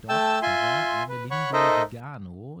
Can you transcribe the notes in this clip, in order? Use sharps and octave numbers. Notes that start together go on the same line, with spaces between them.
A3 G5 A5 E6
F4 E5 G#5 C6
B4
C#5 F#5 B5 C#6
D#4 A4 A#4 C5 D#5 E5